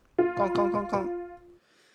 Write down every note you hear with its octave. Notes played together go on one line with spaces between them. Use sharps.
F4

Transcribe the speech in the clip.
カンカンカンカン。